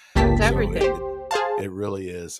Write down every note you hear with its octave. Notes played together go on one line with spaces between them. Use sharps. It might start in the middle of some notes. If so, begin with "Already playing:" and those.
G1 C#2 A#3 G4 A5 B6
G4 C5
G#4 C5 F5 A5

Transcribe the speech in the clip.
It's everything so it, it, it, really is.